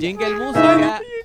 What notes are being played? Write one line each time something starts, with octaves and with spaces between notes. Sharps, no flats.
G#4
C#3 D#4 E4 E5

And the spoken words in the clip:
Jingle música.